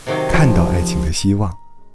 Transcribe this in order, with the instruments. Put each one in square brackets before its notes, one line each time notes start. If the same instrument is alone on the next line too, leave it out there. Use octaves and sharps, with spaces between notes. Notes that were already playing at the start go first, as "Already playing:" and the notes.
[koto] C3 D#3 F#3
[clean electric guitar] F3